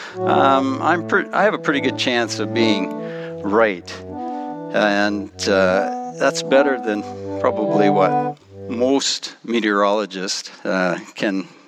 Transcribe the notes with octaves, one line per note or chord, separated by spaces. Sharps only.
A2 F#3 F#4
A2
A3
E3
A2 D4
A2
A3 D4
E3
F#2
F#2
B3 D4
E4
D4
E3
F#2
F#2
B3
E3
B3 D4
G2
G3 D4
D3 E3 E4
B3 B4
G2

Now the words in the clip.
um, I'm pre- I have a pretty good chance of being right. And uh, that's better than probably what most meteorologists uh, can